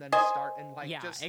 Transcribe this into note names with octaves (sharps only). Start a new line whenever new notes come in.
C5 D#5 G#5